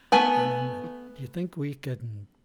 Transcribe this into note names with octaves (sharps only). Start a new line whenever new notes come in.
A3 B3 G#5 B5